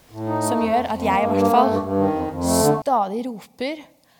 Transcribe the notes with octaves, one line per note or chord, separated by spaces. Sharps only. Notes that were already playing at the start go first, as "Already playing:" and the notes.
A2
D#4
A3
F2
F2
F2
A#3
G2
A#3
A3
G2
G2
D#3
F2
F2
A3
D3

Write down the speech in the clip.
som gjør at jeg i hvert fall stadig roper,